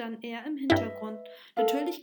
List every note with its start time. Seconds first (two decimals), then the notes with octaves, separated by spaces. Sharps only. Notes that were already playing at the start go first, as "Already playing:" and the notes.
0.70 G2 E4 B4 D#5 E5
1.57 A4 A#4 F5